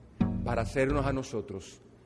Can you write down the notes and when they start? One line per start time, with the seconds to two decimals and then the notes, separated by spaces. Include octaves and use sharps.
0.20 D#1 G#2 F#3 A#3
0.90 A1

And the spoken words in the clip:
para hacernos a nosotros